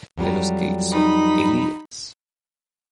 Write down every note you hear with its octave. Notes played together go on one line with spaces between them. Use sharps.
F2 F#3 G3
D#4 B5